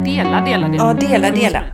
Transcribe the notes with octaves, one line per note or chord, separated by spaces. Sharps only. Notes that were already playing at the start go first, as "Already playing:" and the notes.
Already playing: F#2 F#3
F#4
D#3
G2 G3 C#4
G#3